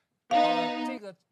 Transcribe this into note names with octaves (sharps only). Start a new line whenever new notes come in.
B3 D#4 F5